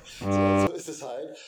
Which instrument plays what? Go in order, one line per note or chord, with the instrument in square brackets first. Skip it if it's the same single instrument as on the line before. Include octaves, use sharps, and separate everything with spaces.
[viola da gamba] G2